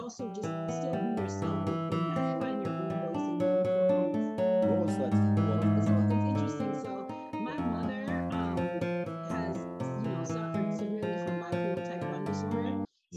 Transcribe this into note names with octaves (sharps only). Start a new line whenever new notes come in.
G3
E3
B3
G3
G2
E3
E3
E3
C4
C4
E3
G3
D4
F#3
F#3
D4
A3
F#3
G#2
G3
G#2
E3
G#2
G#2
D#4
D3
C4
C4
D#4
D#4
F2
G#3
F2
F2
F3
F3
E3
F2
F2
C3
E3
E3
G#3
G#3
F3
F4
F3
F3
D3
G2
A#3